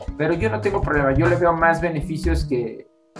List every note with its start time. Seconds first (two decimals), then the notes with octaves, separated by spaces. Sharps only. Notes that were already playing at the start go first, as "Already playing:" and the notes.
0.08 C#4
0.41 G#2
0.70 B1
0.83 C#3
0.97 D#3
1.15 B2
1.48 E3
1.61 G3
1.79 F3
2.02 F#3
2.24 C#2
2.40 D3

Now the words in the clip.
Pero yo no tengo problema, yo le veo más beneficios que,